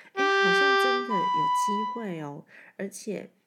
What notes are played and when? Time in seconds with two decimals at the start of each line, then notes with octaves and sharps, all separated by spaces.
0.17 G4
1.11 B5